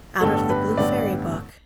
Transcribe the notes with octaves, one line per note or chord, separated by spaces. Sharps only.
A1 G2 D3 G3 B3 A4
B4
A1 G2 D3 G3 B3 D5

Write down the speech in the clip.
out of the Blue Fairy book